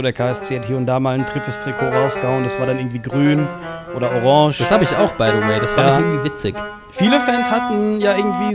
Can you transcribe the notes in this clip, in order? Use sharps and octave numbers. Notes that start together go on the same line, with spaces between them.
G3
G#3
G3
G#3
A#3
A3
G#3
G3
F3
F#3
F3
E3
F3
F3
F#3
F3
F#3
F3
E3
G#3
A3
G#3
G#3
C4
B3
B3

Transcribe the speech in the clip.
der KSC hat hier und da mal ein drittes Trikot rausgehauen. Das war dann irgendwie grün oder orange. Das habe ich auch, by the way. Das fand Ja. ich irgendwie witzig. Viele Fans hatten ja irgendwie